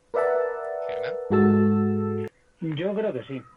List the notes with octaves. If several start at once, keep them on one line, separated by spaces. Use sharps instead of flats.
A#4 B4 D5 E5 F#5 A5
G#2 G#3 F#4 A4 A5 E6